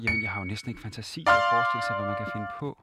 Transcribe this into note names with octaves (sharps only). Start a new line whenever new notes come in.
C#7
D5 F5 C6 F6